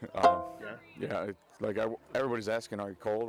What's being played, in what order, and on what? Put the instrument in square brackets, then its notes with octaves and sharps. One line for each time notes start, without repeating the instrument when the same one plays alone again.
[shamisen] E3 C5 F5